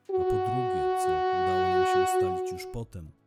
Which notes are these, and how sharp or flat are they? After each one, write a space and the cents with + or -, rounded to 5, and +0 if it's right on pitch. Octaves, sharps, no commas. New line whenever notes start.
F#4 +5